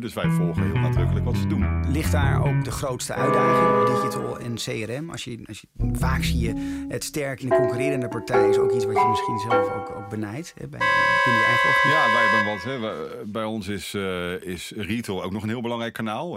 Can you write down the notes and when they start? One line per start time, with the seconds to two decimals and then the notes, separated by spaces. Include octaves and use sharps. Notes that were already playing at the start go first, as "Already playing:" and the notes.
0.24 E3
0.57 G2
0.75 B2
0.96 F1
1.33 G2
1.61 E2
2.05 F2
2.22 D1
2.45 C#3
3.17 C3 G#3 G#4 B4 D5
5.79 F#1 A#2 B3
5.99 D1 C#2 C3 E3
6.48 C#4
7.51 D4 D#4 F#4 E5
8.12 D#4
8.34 G4 B4 C5 G5 G#5
8.95 G#4 F#5 G5 B5
9.50 D4 E4 B4 G5 C#6
10.81 C5 C#5 B5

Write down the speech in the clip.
Dus wij volgen heel nadrukkelijk wat ze doen. Ligt daar ook de grootste uitdaging op digital en CRM? Als je, als je, vaak zie je het sterk in een concurrerende partij is ook iets wat je misschien zelf ook, ook benijdt hè, bij, binnen je eigen organisatie. Ja, wij hebben wat. Hè, bij ons is, eh, is retail ook nog een heel belangrijk kanaal.